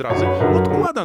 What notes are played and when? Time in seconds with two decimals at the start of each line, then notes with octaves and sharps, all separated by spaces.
0.10 F#2 D3 F#3 C#5
0.25 B4
0.40 F#2 D3 F#3 A#4
0.70 D3 F#3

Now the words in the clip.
razy odkłada